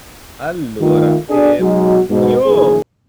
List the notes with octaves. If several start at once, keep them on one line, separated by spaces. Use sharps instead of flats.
D#3 A3 F4
D4 G#4 A4 D5
F#3 G#3 D#4 F#4
G#2 B2
A#1 F#2 A2 D#3 G#4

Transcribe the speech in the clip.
Allora, ehm, io